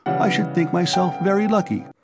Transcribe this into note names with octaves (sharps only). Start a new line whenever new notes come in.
C#3 E3 G3 F#5
G5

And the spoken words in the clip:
I should think myself very lucky,